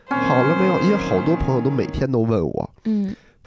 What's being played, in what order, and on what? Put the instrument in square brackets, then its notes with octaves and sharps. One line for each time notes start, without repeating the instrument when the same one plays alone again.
[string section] A#2 D#3 F#3 [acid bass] C4 [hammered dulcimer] C#4 [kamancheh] C5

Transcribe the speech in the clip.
好了没有？因为好多朋友都每天都问我，嗯